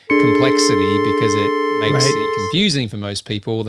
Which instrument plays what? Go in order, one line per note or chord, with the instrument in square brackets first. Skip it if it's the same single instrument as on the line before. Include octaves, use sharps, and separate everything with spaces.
[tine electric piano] D4 C#7 [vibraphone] G#4 [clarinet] A4 [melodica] C6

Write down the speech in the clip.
complexity because it makes right. it confusing for most people.